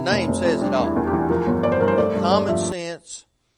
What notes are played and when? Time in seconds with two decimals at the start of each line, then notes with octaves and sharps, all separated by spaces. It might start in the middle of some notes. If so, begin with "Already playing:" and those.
Already playing: C3 E4
0.11 F1
0.28 F1
0.44 F2
0.61 G3 D4
0.80 E2 E4
0.96 E2
1.07 G4
1.13 E3
1.30 F3 A#4
1.47 G1
1.63 G1 D5
1.72 C5
1.81 G2 A#4
1.88 C5
1.98 A3 D5
2.15 G2
2.32 G2 D5
2.48 F3 E5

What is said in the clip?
name says it all. A common sense